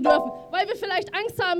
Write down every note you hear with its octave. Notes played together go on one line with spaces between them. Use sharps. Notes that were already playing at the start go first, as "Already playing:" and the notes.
B4 D5 E5 F#5 G5 C6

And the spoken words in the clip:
dürfen, weil wir vielleicht Angst haben